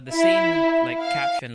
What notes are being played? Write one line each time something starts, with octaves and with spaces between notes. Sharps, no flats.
E4
F5